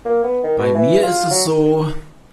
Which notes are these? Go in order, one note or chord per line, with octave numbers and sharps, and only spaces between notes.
A#3
B3
D#3
B2
E3
F4
F#3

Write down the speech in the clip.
Bei mir ist es so,